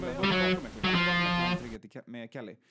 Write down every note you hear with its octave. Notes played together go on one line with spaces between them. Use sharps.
G3
F#3
F#3
F3